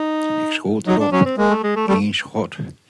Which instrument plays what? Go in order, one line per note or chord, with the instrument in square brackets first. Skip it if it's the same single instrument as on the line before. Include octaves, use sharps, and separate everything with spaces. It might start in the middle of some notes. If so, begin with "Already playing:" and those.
Already playing: [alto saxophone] D#4
[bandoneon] F#3 [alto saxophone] D#4
[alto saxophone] D4
[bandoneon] F#3 [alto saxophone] C#4
[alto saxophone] C4
[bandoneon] G#3 [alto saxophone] A#3
[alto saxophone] A3
G#3
A3
[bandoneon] G3 [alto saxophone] A3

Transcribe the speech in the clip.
En ik schoot erop. Eén schot.